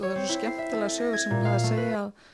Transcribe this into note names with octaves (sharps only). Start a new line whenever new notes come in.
C#5
C4
E4
C7
E5
A4
A#6
G#6
A#2
F5
A3
B4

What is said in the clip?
og það er svona skemmtilega sögur sem hún hafði að segja.